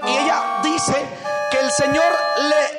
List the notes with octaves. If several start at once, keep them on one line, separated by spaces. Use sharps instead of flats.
G#3 B3 A5 D6
A#3 G5 C#6
D5 G#5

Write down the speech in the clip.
Y ella dice que el Señor le,